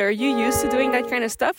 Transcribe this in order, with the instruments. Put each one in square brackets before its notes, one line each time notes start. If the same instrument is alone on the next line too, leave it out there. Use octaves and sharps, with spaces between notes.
[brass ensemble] A#3 C#4 G#4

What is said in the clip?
Are you used to doing that kind of stuff?